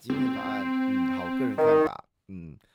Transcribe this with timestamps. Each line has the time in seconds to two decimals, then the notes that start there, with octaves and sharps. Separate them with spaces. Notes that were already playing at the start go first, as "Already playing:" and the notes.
0.10 C4
1.58 D#3